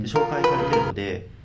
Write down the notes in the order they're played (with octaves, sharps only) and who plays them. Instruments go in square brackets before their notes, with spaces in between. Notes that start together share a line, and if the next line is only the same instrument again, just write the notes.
[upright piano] F4 [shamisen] A#4
[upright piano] F3
[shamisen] B4
[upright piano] C#3
[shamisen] A#4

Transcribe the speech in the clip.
で紹介されてるので